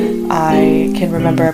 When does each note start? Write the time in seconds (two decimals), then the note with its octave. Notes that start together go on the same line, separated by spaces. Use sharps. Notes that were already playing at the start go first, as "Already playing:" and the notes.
Already playing: G3 A#3 F4 G#4
0.50 G#3 C4 G4
1.17 C3 D#3 G3 C4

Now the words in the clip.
I can remember a